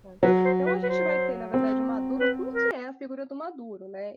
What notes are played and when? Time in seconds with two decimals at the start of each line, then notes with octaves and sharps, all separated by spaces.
0.23 F#3 B4
0.45 C5
0.66 B4
0.83 B4
0.89 C5
1.54 C4
2.20 B4
2.53 A#4